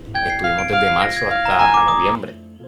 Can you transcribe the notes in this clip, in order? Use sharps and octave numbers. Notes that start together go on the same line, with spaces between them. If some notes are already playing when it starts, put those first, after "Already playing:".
G5 G#6
C7
F5 C7
D7
F5 D7
C7
A#6
G#6
F5
A#5
G#5 A#5
D6
D#6